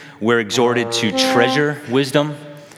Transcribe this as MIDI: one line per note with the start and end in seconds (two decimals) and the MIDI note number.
0.51 1.08 46
1.12 1.57 60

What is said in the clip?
we're exhorted to treasure wisdom